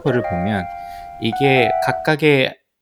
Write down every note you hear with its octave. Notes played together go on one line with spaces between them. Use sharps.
C#5 D#5
F5 G5
F#5
G5
E5 F#5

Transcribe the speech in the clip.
편성표를 보면 이게 각각의